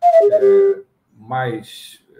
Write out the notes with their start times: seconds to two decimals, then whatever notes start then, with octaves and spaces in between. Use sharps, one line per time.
0.03 F5
0.12 E5
0.22 G#4
0.31 D#5
0.40 G4